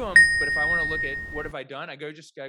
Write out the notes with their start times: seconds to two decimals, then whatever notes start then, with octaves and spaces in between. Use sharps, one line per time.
0.16 A#6